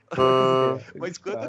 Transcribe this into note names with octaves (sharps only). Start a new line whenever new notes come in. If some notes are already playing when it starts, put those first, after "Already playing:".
C3